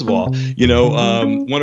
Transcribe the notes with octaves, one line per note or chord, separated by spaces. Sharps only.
A#3
C3
E2
D3
G3
C#4